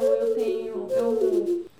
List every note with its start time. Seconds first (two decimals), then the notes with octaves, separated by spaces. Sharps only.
0.01 C5
0.07 C#5
0.20 A#4
0.27 A4
0.39 A4
0.48 F#4
0.90 C5
1.00 A#4
1.11 A4
1.21 F#4
1.32 F4
1.46 F4